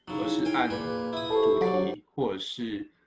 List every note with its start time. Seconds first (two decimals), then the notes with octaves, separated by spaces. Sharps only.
0.08 C#3 F#3 D#4 E4 G#4
0.45 F5 G5 G#5
0.70 A#2 F4 G#4 B4 D6
1.13 E4 D#6
1.30 G4 A4 C5 C#6
1.61 F#3 D5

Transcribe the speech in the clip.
而是按主题或者是